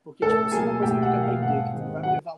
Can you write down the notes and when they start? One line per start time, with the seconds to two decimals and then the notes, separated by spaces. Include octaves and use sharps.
0.22 A2 A4 A5
0.52 F#3 A#3 G#4 G#5
0.82 A2 G4 G5
1.02 F#5
1.13 F#3 A#3
1.23 F5
1.42 G#2 F#5
1.72 D#3 G#3 C4
2.03 F#5